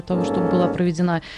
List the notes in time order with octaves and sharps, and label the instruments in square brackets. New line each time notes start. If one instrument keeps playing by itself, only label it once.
[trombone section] F2 G#2 G3 A#3 C#4 A4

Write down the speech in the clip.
того, чтобы была проведена